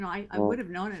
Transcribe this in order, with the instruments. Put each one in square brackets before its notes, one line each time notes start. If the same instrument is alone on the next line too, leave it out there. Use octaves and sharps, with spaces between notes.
[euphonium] G#2